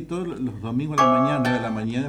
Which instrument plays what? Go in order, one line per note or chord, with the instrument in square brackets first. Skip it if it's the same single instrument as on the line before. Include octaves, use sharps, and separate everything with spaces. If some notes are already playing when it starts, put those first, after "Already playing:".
[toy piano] C5 G#5 D6 [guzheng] C#5 E5
[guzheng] G5 A5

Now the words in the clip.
todos los domingos a la mañana, 9 de la mañana,